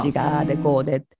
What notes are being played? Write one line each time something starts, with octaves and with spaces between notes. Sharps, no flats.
E3 B3 C4 D4 D#4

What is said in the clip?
父がでこうで。